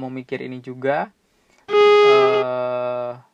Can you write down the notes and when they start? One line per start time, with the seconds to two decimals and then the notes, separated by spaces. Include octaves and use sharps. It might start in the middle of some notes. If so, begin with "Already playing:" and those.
1.71 G#4